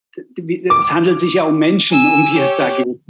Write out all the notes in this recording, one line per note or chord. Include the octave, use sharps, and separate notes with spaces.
D6
G#5 E6
G4 C#5